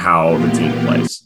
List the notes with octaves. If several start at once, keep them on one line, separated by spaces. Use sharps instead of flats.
A#2 E3 A#3 B3 F4 G4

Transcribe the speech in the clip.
how the team plays,